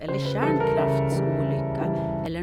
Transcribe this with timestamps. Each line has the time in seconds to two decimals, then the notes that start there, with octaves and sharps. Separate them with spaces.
0.08 C#3 C5
0.25 B4
0.42 E3 G3 A4
0.60 A#4
0.77 C#3 E5
1.12 E3 G3
1.46 C#3
1.81 E3 G3